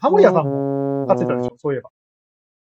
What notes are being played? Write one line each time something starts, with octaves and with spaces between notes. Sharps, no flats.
F#3
C#3
B2